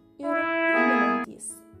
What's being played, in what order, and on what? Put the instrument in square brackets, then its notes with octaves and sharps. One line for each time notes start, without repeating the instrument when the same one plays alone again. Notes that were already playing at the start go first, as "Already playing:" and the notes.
[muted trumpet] E4
[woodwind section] A#3 B3 G#4